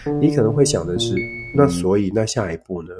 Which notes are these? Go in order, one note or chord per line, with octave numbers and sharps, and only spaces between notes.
D3
A#2
C#7
F2